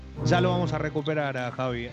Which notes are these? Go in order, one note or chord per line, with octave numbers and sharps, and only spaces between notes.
B2 D#3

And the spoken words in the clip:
ya lo vamos a recuperar a Javi.